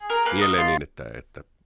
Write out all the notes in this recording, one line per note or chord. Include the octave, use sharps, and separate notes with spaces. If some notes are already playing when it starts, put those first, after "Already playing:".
Already playing: G#4
A#4
A#3 B4
D#5
F4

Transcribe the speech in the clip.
mieleen niin, että, että